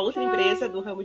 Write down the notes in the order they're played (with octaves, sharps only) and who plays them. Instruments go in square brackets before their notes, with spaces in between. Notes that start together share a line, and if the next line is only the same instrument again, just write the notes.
[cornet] F#4